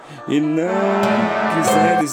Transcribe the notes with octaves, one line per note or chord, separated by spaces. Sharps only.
F#2 A3
G#3 D5
F#4 C5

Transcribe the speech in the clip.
e não quiseres